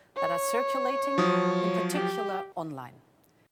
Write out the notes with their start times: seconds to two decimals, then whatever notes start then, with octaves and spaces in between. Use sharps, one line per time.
0.16 C#5
1.18 F3 F#3 D#6
1.93 G4